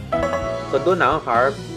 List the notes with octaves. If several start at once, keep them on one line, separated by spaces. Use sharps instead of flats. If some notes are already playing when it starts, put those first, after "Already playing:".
E3 B3 E5
C#5
C#5